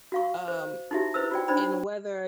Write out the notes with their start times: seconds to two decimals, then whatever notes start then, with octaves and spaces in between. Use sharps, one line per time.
0.12 F#4 F5 C#6
0.48 C5
0.91 D#4 E4 F#4 G4 E5
1.14 E4 B4 C5 E6
1.31 F4 F#4 D5 G5
1.48 D4 D#4 C5 D5 B5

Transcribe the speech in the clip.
Um and whether